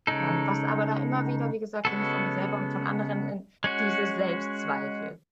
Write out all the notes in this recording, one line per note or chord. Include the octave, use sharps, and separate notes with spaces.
C#3 G#3 D#4 A4
C#3 G#3 B3 F#4 A4
G#3 C#4 F#4